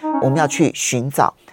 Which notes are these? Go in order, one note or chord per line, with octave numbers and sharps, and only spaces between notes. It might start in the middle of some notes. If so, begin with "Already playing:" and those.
D#4
C#4